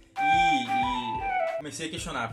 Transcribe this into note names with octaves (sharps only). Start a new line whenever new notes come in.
G5
G5
B5
A5
G5
F#5
E5